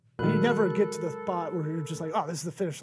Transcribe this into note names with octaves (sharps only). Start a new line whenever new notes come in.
A#2 D#3 F#3 G#3 A4 A#4 B5 F#6